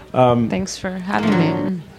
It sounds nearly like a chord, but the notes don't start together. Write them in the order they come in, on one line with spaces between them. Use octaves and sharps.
G#2 A#3 F3 D3 F#3